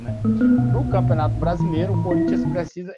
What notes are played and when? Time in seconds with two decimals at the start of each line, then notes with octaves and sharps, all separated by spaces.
0.08 A2
0.25 A3
0.41 B3
0.58 B2
0.75 B1
0.92 B2
1.10 A2
1.26 A1
1.42 E3
1.60 E3
1.77 A2
1.94 E3
2.11 E4
2.28 B3
2.45 D3